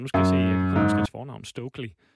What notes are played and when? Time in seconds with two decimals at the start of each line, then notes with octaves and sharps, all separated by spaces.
0.14 F#2
0.76 G#2